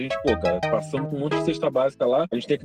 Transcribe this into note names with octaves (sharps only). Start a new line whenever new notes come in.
C#5 E5
E2 D#5 G5
E5 G#5
D#3 D#5 G5
D#3
D#3 E4 G#4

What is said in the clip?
gente, pô, cara, passamos com um monte de cesta básica lá, a gente tem que